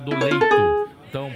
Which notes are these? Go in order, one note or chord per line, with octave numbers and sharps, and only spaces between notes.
E4
C#5
F4
A4
G#4